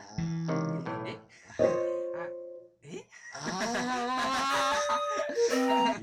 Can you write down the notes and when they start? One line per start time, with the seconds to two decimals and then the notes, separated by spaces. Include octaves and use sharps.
0.18 E3
0.48 C#2 C3 D#3
0.86 B1 A2 E3
1.59 F4 C5 C#5 D#5
4.50 D5 D#6
5.36 A#4
5.51 C4 B4 D#5
5.67 A#5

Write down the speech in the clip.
え？あ、え？あー。